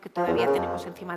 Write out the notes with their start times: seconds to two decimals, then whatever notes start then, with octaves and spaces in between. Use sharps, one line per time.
0.16 F3
0.26 E2
0.36 A#2
0.46 C#3
0.56 F2